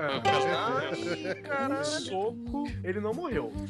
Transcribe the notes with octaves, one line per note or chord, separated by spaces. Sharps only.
G4 C5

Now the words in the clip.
É. Pelo- Ai, caralho. soco, ele não morreu.